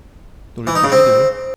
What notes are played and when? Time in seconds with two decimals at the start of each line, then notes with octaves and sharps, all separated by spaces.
0.67 E3
0.75 D#4
0.84 C#3
0.92 C4